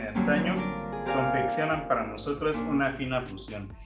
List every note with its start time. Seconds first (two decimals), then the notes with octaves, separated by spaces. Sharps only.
0.15 D3 F#3 G3 A#3 C4 C#4
0.55 D4 F4 A#4 D5
0.92 G#4
1.06 C4 G4 A#4 D5 F5 G#5
2.54 A#2 D4